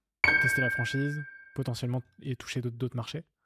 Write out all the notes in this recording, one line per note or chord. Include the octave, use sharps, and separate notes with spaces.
G6 C#7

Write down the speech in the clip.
tester la franchise, potentiellement et toucher d'autres marchés